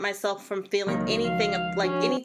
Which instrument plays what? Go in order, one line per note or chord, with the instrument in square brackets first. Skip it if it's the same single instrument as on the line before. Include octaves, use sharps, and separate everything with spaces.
[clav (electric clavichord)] C#2 D#3 [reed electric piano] F#3 A#3
[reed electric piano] F#4
[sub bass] F3 [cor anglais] F5
[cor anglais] C#4 [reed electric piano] D4 F#4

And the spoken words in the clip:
myself from feeling anything of like any